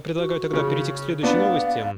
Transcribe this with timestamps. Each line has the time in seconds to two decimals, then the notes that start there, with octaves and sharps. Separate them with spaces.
0.17 F#4
0.53 C#3
1.23 B3 D4 F5